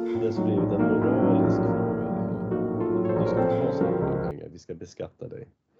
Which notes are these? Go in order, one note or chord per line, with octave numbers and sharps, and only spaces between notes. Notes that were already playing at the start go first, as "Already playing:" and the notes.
Already playing: A#3 F4 A4
A2
F#3 D#4 F#4
A#1
A#3 D#4 F#4
A2
C#4
F#3
C#4 F4
A#1
A#3
A2
F#3
A#1
A#3 D#4 F#4
A2
F4 A4
F#3
C#5
A4 C5
A#1
A#4
C4 A4 C5
C#3
A4
F3 F#4 A#4
C#2